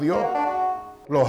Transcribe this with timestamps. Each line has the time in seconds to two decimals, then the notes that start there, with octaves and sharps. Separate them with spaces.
0.13 A#3
0.24 F#4
0.35 D4
0.46 F#4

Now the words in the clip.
Dios, los